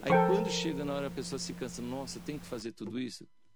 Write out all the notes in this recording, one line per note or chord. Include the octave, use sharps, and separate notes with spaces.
F3 A4 A#4 C5 G5 C#6